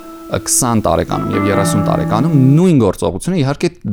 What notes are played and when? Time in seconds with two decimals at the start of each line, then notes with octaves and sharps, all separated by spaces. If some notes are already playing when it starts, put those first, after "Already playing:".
Already playing: E4
1.12 E4
1.33 D4
1.53 E3